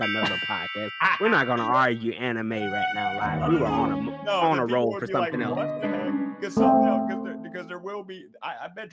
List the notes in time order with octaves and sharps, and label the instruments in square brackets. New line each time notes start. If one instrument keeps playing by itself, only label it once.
[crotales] E6 G6 B6 C#7 D7 F7
[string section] F#5
D#2
C#4
[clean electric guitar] B2 D3
D#5
G3 G#3 D4 B4
C#4
[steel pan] A3 C4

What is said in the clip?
another podcast. We're not gonna argue anime right now live. We oh, were on a mo- No, on a roll for be like, something else. What the heck? Because something, no, because there, because there will be. I, I bet